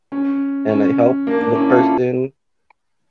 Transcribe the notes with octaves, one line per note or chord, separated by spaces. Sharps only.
C#4
C#4
A#3 D4
A#3 D4
C#4 E4
F4 A4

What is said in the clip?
and I helped the person